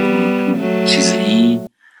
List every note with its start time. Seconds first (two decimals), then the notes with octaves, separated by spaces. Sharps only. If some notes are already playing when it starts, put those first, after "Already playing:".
Already playing: G3 B3
0.58 F#3 A3